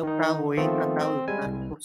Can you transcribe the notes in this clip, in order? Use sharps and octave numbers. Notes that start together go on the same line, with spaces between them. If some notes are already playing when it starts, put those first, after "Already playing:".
D#3 D#4
D#3 F3 A3 B3 C4 F4
C4
G3 G#3 G#5
C2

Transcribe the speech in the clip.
optado o he tratado de optar por